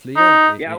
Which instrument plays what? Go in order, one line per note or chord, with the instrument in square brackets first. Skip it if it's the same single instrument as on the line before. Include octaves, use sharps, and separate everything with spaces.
[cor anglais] D#4